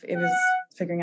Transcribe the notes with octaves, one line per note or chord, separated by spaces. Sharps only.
F#5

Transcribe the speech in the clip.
it was figuring